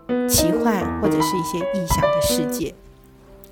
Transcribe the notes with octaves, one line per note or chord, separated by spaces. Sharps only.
B3
D#4
A#3
E2
D#3
B5
C#5
B5
D5
B3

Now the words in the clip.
奇幻或者是一些异想的世界。